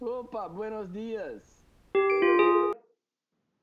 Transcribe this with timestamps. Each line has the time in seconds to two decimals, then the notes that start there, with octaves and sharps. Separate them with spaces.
1.95 G4
2.10 D7
2.22 F4
2.39 G#4